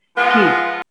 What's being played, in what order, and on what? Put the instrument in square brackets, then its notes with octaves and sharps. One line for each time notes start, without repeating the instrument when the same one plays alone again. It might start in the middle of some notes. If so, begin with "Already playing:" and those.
[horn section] F3 G#3 B3 F4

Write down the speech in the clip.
כי